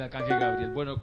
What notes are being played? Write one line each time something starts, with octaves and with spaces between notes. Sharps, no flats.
D5
F#4
F#4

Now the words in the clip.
arcángel Gabriel. Bueno,